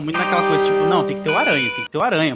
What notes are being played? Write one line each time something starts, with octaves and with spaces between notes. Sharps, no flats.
G3 D#4 G4 C5
B4 D7